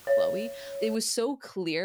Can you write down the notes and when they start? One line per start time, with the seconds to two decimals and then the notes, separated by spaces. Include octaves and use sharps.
0.07 C#5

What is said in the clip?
Khloe? It was so clear.